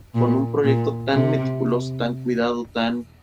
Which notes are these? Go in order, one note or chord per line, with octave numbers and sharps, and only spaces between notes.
A#2
A#2
C3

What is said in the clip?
con un proyecto tan meticuloso, tan cuidado, tan